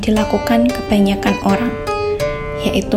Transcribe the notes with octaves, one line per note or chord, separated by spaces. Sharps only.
D4
G4
B4
D3
G#4
D3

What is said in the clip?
dilakukan kebanyakan orang, yaitu